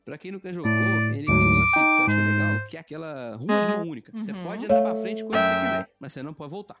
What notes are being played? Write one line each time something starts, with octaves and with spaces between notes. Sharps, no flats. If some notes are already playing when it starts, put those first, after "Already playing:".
A2 D5
D2 G#2 F#3 D6
D#4 G5
G#2 C5
G#3
A3 C#5 F5
F#2 E5 G5